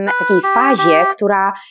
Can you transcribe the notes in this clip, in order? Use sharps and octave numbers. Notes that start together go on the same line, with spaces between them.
B4
G4
G4